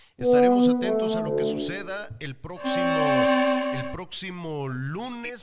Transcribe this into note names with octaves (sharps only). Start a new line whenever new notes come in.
B3
A3
D2
C4 C#5 D5